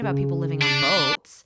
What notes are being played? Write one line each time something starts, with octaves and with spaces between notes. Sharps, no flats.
C#3
D4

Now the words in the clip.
about people living on boats.